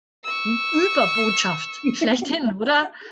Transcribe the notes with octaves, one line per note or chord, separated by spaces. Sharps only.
C#6 E6